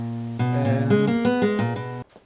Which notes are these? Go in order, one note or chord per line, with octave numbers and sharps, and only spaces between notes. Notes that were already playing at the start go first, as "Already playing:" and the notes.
Already playing: A#2
B2
A#2
G#3
A#3
B3
G#3
A#2
B2